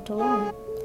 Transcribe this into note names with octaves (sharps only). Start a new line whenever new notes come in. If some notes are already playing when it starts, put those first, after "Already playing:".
G#4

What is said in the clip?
too long.